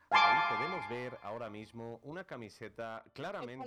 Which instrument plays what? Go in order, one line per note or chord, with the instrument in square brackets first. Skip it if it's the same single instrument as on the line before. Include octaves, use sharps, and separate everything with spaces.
[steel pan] F5 G#5 A5 C6 D6